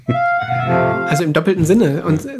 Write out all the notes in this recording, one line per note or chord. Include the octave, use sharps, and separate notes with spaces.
E5
F5
F#5
F5
E5
C3 F3 A3 F5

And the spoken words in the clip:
also im doppelten Sinne und ja.